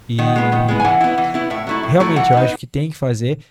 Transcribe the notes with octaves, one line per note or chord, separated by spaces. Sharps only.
D#3 F#5
G#3 B3
D#3
G#3 B3
G#5
E3 F#5
B3 E4
E3
B3 E4
A2 E5
F#3 A3 E4
A2
F#3 A3 E4
E3 F#5
B3 D#4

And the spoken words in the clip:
E realmente, eu acho que tem que fazer.